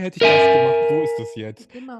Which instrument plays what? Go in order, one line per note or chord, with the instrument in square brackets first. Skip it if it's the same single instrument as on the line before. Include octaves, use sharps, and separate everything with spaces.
[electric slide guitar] A#4 E5 G#5